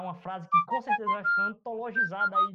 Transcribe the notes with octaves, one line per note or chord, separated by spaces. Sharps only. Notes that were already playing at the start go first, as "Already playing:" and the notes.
D6
A#5
G#5
C6
F6
G6
F6
D#6